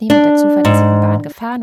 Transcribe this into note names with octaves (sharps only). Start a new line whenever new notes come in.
D4
G#2